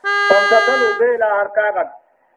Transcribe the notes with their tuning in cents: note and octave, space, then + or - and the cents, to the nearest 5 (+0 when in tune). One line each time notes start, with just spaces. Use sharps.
G#4 -40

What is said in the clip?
فامتثلوا بلا حركات